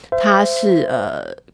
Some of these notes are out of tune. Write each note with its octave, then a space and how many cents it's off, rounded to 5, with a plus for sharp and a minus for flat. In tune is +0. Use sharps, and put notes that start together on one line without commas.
C5 -25 E5 +30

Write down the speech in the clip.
她是呃。